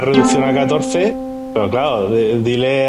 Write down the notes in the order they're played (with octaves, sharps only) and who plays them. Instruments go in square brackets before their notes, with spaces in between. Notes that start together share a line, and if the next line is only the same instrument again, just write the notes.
[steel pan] G#3 B3 A4 [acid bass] C4